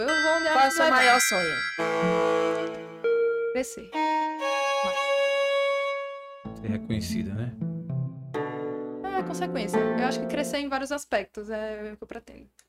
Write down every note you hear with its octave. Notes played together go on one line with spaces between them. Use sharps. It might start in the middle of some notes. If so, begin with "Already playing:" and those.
E6 G6 B6
F6 G#6 B6 C7 D7
A2 E3
A#4
D#4
C#5 G#5
C#5
A1
A3
F2
A3
A2
E3
C3
B2 D3
F3 C4 F#4
A3 A#3 C4 G4 A4